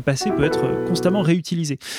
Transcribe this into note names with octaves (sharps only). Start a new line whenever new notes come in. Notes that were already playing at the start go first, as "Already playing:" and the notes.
F#4
B2 E4 G4
B4
F#3 F#4 A4
B2
F#3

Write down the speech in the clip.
passé peut être constamment réutilisé.